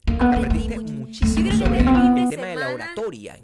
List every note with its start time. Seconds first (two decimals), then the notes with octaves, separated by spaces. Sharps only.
0.07 A#3
0.21 B3
0.36 A#3
0.50 A3
1.22 A3
1.37 A3
1.50 A3
1.65 A#3
1.79 B3
1.86 C4
1.95 B3